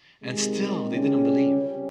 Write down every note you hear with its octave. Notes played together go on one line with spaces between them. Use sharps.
C3 D#3 G#3
C#2 C#3 G3 C#4
C3 G3 C#4